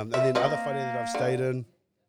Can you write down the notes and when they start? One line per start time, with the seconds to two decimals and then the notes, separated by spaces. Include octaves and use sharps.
0.14 E5
0.35 A#3 C4 B4 D#5
1.14 D3